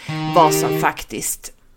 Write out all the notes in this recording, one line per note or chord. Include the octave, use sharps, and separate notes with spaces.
D#3
G4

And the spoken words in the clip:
vad som faktiskt